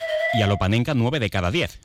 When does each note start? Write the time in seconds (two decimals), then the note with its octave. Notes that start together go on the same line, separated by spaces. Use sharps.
0.01 E5
0.08 D#5
0.18 E5
0.29 F5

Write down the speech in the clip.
y a Lopanenka 9 de cada 10.